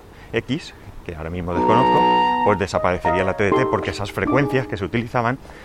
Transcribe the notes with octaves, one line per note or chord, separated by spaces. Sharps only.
B1 B3 A5 A#5
D#5
D#5 F5 A#5
C#5
D#4 G4 A4 C6
D4 D#4 D6
G#4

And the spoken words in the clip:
X, que ahora mismo desconozco, pues desaparecería la TDT porque esas frecuencias que se utilizaban